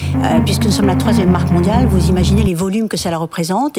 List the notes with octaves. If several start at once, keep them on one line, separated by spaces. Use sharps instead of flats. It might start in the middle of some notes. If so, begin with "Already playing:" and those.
Already playing: F2 C#3
C4
A#3
F2 C#3 G#3
G#3
A#3
C#4
F2 C#3 C4
C4
A#3
F3
F2 C#3 F3
F3
D#2 C#3 G3
D#2 C#3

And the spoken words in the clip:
euh, puisque nous sommes la troisième marque mondiale. Vous imaginez les volumes que cela représente.